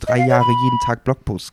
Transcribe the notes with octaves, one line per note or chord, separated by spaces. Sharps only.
D#5
F5
C#5
B5